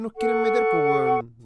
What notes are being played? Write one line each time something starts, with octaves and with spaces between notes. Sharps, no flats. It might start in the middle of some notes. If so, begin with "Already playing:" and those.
A4 F#5 C#6